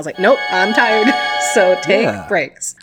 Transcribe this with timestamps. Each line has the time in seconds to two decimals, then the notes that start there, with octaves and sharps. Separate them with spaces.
0.18 D5 F#5 G#5 G#6 C#7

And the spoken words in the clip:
was like, "Nope, I'm tired." so take Yeah. breaks.